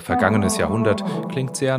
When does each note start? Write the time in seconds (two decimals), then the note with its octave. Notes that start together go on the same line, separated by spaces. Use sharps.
0.10 B3
0.19 A3
0.31 G3
0.44 A3
0.56 G3
0.69 A3
0.81 A3
0.94 G3
1.04 F#3
1.08 D3
1.13 E3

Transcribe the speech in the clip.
vergangenes Jahrhundert, klingt sehr